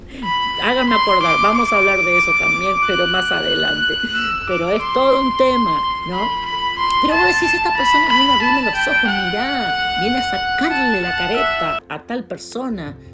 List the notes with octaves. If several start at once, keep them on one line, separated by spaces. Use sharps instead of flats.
B5
C6
D6
D6
F#6
E6
D6
C6
B5
B5
C6
A5
A5
B5
B5
A5
G5
F#5
A5
F#5
E5